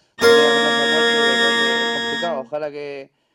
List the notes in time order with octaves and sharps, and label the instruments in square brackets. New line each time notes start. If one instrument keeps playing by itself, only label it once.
[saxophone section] A#3 [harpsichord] C#4 A#4 C6 [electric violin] G#6 A#6